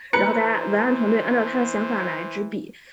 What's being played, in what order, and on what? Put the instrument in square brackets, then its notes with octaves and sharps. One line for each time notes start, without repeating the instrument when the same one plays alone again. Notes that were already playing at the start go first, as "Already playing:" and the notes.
[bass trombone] E3 [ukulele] B4 [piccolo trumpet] C5 [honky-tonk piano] A#5 F#6 C#7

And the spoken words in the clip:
然后大家文案团队按照他的想法来执笔。